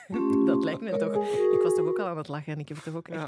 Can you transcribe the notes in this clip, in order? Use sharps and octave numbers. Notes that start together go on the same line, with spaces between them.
A3 C#4 F4 G4
G#3 A#4 C#5
G#4
F#4 A#4